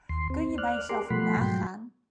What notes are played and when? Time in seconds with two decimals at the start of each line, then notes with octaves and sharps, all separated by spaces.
0.09 D#2 C6
0.30 C4
0.58 D5 F6 F#6
0.89 G4 G#4 A#4 C6 D6
1.10 B2 F3 A3 F#5 B5 C6
1.41 G#2 F#3 G5